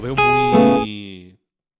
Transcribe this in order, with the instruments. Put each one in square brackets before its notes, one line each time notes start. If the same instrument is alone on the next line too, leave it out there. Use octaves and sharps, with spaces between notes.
[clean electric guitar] G#4
[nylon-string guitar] C#3 A3 B3